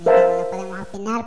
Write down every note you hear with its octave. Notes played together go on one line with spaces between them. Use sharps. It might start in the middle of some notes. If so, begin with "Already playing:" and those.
A#4 C5 E5 F5 A5